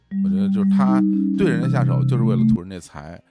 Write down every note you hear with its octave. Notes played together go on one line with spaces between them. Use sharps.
G3
G3
G3
D#4
C#4
E3
C3
C3
A3
A3